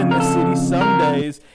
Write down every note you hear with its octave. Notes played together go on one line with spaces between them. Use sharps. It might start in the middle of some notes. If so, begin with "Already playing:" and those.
Already playing: F2 C#3
A#4
A4
A#4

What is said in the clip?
in this city some days,